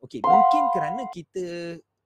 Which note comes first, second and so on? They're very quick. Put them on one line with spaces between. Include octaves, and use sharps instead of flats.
C6 F5 F#5 B5